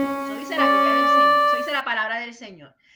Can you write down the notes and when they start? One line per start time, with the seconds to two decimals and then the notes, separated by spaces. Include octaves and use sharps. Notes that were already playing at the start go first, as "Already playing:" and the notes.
Already playing: C#4
0.58 C#4 D5